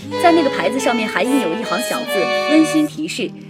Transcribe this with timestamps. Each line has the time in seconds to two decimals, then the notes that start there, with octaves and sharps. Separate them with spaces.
0.11 G#4 B4
0.77 A4
1.24 A3 B3
1.63 D#5 G#5
2.07 F#4 D5